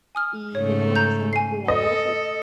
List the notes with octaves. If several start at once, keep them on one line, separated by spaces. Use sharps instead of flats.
G#5 D#6 F6
G#2 C#3 A3 C#5
A#5 G6
G#5 C7
A4 D#5